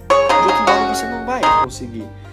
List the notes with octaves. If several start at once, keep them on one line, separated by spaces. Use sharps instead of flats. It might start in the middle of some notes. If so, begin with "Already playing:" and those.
G#4 C#5
C#3 G#3 D#4 G#4
D#4 G#4
C#4 F#4
D#3 G#3 D#4 G#4